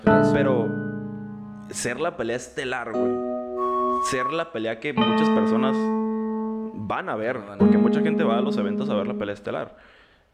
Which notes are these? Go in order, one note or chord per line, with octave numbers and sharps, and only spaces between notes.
A#2 D3 G3 G#3 A4 E5 F#6
B3 F#4 D#5
C#6
A3 D#5
G#3 A#3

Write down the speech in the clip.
peleas. Pero ser la pelea estelar, güey. Ser la pelea que muchas personas van a ver, porque mucha gente va a los eventos a ver la pelea estelar.